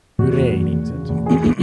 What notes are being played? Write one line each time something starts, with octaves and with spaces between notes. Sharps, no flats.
E2 F#4
E2
E2
E2
C#3
E2
E3 G#4